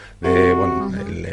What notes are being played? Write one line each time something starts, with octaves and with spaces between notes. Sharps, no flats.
C3 F#4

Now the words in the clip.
de, bueno,